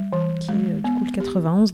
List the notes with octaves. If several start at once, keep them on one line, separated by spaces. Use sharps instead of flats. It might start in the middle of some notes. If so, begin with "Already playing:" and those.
Already playing: G3
E3
G#3
B3
G4